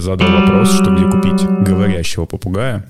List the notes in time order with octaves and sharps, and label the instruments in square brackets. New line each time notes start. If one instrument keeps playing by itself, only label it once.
[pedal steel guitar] F#3 G3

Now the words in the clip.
задал вопрос, что где купить говорящего попугая.